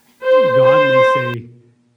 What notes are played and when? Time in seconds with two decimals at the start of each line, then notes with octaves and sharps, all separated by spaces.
0.23 C5
0.64 C5